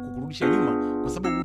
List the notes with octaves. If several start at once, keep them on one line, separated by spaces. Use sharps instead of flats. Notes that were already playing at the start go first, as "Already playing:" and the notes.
Already playing: B3
B3 D4 F4 G#4
C4 D#4 E6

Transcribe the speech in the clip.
kukurudisha nyuma kwa sababu